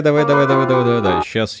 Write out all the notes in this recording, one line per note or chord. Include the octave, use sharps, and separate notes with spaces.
A#3 C#5 A#5
B4 C5 D5 E5
C4 E4 F4
G4 B4
D4 D#4 F#4 G#4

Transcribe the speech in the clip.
давай, давай, давай, давай, давай, давай. Сейчас